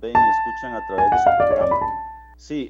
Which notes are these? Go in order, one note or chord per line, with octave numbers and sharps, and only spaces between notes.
A5
G#5
F#5
F5
D5
C#5
D5
B5
A5